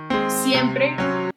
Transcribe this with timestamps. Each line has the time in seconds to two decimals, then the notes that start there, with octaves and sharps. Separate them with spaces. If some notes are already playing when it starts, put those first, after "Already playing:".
Already playing: D#3
0.10 G#3 C4
0.54 C3
0.98 F#3 C#4